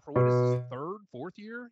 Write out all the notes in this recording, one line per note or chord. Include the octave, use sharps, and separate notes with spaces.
B2